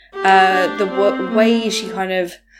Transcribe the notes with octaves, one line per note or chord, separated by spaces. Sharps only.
G4
D4
C4
A#3
A3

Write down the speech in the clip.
Uh, the w- way she kind of.